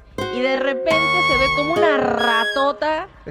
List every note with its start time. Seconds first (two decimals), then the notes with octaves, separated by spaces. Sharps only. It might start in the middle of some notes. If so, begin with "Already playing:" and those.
0.18 F#4 C5
0.90 D#2 C#6
1.76 G#4 D#5
2.19 G#6